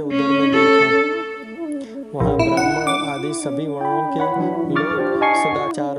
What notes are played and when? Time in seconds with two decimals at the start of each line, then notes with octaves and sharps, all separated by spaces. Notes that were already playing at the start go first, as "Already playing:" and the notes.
0.12 C#4
0.53 A4
2.20 A#1
2.39 E4
2.57 F#5
2.87 D6
3.81 G5 B5
4.18 C#5 F#5 B5
4.36 E3 F#3 D4
4.75 C#6 D6 F6 A6
4.98 D4 G4 C5
5.21 D#5 F#5 G#5 A5 C#6 C7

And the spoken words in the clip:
उदर में देखा। वहाँ ब्राह्मण आदि सभी वर्णों के लोग सदाचार